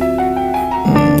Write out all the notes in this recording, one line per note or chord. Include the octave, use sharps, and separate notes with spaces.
E5
F#5
G5
G#5
A#5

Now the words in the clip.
Hmm,